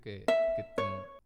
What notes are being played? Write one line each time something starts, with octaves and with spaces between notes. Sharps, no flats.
E5
C#5